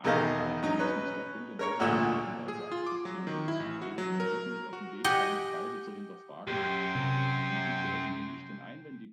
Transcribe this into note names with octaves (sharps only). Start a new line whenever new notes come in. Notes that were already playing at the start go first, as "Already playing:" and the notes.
B1 E2 D#3 A4 D#5 F5
F#3 D#4
C#4 B4
A#4 C#5 C#6
A1 D2 A#2 D3 E6
G#4
F4
D6
F#3
D#3
E4
A1
F#4
F#3
A#4
F#4
G4 D#5 F#5 G#5
B1 F#2 G4 G5 C6
C3